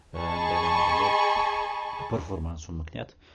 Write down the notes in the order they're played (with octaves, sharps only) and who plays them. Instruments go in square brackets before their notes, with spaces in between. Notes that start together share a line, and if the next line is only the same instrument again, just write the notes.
[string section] G#4 D#5 G#5 A5 B5 C#6